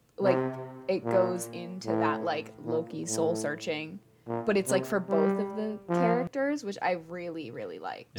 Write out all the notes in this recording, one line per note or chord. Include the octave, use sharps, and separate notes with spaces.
C3
A#2
A2
A#2
A2
A#2
C3
G3
F3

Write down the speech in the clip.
like it goes into that like Loki soul searching, but it's like for both of the characters, which I really really liked.